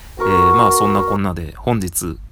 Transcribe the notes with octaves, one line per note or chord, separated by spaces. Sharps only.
B3 F#4 A#4 C#6